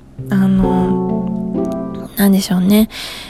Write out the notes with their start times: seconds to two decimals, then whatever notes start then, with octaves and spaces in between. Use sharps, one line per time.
0.19 C3
0.63 F#3 C4 F#4 A4
1.09 A3
1.54 C4 E4 G4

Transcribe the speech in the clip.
あの、なんでしょうね。